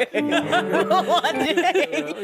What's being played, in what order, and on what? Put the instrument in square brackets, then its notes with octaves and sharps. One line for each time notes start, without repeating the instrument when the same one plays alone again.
[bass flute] D4
[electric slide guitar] D#3 [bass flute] A4
[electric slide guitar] F#3 G3
[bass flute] C4 [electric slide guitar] A4 G5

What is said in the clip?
You know. One day.